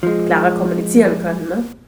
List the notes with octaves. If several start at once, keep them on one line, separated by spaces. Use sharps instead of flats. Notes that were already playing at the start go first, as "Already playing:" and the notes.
F3 G#3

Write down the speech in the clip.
klarer kommunizieren können. Ne?